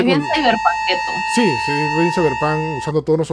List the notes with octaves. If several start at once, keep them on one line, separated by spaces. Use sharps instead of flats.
A5 A#5